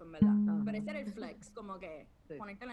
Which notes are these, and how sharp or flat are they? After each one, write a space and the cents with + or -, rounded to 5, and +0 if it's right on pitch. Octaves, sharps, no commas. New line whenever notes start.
G#3 +0